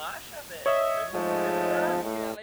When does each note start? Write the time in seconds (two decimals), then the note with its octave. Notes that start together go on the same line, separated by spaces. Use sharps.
0.66 C#5 D#5 E5
1.14 G#2 F3 G#3 A3
2.04 A2